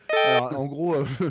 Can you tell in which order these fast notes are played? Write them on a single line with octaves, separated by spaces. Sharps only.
D#5 A4 G5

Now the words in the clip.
Alors en gros, euh,